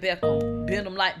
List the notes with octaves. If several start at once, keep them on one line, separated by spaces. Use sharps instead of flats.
G#1 A#3 D#5